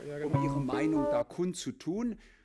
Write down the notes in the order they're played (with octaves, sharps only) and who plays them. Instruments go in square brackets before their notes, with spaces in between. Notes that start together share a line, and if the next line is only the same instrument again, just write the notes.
[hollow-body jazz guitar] C#3 C#4 B5
D#4 G#4
[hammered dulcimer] D4 D5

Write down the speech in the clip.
ja, genau. um ihre Meinung da kundzutun.